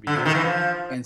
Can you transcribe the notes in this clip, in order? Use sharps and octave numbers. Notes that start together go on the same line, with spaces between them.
D3
C3
D#3
E3
F3